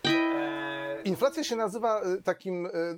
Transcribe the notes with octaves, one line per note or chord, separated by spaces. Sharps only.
E4 D#5 G5